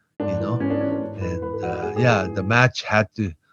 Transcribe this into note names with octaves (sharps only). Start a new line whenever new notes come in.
G#2 D4
E3
G#2 C#4
D4
E3 C#4
D4
G#2
E3 B4
G#2 B4
A4
E3 F#4
F#4
G#2 G#4
G#4
E3
G#4
G#2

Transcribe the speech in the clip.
you know, and uh, yeah, the match had to